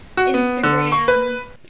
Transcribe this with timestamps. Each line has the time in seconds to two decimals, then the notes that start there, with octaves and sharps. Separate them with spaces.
0.17 F#4
0.34 B3
0.63 D3
0.92 C#6
1.08 B4